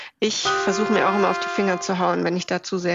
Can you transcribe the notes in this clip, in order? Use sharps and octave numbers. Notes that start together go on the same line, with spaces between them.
F4 G4 D#6 F#6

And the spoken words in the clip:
ich versuche mir auch immer auf die Finger zu hauen, wenn ich da zu sehr